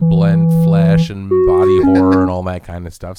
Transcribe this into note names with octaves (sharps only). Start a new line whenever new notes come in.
E3
F#4
C#4